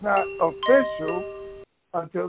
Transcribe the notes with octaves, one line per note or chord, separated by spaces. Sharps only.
G4
D#5 C6
G4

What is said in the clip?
not official until